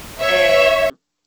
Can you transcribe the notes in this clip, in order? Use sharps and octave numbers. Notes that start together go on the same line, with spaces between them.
C#5 E5